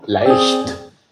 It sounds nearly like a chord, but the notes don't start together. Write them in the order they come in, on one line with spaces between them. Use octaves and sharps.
D5 C4 G#4